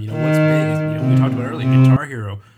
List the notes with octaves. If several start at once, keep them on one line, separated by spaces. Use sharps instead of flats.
D#3
C3
A#2
C3